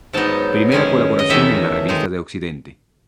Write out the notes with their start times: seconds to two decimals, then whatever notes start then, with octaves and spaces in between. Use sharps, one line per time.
0.13 G#2 F#3 B3 D#4 A5
0.72 F#2 D#3 G#3 C#4 G#5
1.19 D#5
1.30 E2 D#3 F#3 A3 E5
1.88 D#3 G#3 D#4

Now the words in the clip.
Primera colaboración en la revista de Occidente.